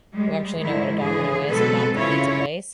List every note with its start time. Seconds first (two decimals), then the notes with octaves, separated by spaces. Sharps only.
0.14 G3 G#3
0.60 G#2 D#3 F3 E4
0.99 D3 E3 G#4
1.49 B2 F#3 G#3 C4 A4 B4
1.93 C#3 C#4 E4 F4 C#5